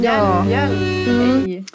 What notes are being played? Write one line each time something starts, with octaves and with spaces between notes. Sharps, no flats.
G2
F#4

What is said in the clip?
Ja. Hjälp, hjälp, Mm. hej.